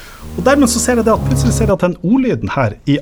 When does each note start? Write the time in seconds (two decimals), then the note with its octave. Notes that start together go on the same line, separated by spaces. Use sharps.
0.21 D#2
1.15 C#2 G#2 C#3 C4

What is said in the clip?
Og dermed så ser jeg det at plutselig ser jeg at den ordlyden her i